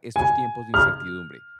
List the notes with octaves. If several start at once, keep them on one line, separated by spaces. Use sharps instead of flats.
G#5
F6